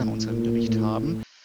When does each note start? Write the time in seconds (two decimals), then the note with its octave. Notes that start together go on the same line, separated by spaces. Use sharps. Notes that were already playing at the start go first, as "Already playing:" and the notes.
Already playing: A2
0.28 A#2
0.65 A2